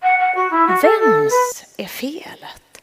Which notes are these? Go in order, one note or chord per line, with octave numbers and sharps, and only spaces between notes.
F#5
F#5
F#4
E4
F#4
A4
A4
B4